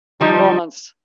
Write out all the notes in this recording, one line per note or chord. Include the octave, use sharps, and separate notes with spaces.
F3 G3 D#4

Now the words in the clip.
Romans.